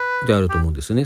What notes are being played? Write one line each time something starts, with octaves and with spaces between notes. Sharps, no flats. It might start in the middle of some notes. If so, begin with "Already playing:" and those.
Already playing: B4
G4